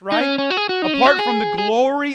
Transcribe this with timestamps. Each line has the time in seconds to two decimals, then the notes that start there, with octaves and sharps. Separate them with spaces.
0.12 D#4
0.21 C#4
0.38 C#4
0.50 F#4
0.57 G#4
0.69 F#4
0.82 D#4
0.94 C#4
1.06 F#4
1.19 G#4
1.58 G#4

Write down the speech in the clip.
right? Apart from the glory